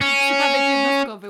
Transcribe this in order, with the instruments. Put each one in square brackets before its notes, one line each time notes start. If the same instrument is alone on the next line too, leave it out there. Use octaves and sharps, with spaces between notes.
[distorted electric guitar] C#4